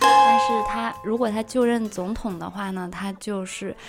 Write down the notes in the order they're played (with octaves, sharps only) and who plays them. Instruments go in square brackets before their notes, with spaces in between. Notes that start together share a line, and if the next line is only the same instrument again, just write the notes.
[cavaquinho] C5 G#5